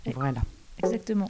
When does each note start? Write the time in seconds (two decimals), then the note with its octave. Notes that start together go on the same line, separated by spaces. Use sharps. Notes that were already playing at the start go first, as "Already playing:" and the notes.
0.21 D#6
0.83 F#3 F#4 G4 A4 C5 C#5